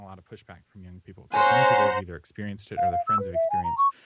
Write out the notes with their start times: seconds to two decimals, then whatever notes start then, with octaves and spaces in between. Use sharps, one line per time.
1.34 C5 C#5 F#5 G#5 A#5
2.77 F5
2.92 F5
3.06 E6
3.19 B4
3.34 E5
3.50 G#5
3.63 A#5
3.77 C#6